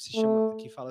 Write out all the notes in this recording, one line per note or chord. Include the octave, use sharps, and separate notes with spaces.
A3